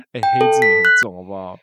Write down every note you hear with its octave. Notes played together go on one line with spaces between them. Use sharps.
G5
A4
B6
F#6